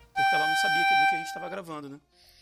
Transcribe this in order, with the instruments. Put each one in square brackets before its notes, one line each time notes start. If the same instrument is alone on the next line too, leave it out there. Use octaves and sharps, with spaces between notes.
[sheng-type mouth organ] G5